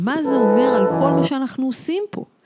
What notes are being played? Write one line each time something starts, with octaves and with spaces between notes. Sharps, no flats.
G#2 F3 G#3 A4 B4
F#2 C#3 E3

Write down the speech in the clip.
מה זה אומר על כל מה שאנחנו עושים פה.